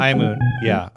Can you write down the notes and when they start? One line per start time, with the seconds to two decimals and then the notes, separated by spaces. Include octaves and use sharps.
0.13 D#3 G#3 C4 F#5
0.40 B2 G#5
0.58 G5
0.67 F#3 A3